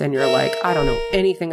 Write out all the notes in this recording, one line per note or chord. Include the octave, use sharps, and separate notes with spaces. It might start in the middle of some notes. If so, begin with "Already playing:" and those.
A#4 E5
A#4